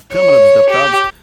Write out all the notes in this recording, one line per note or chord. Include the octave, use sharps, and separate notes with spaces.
C#5
G4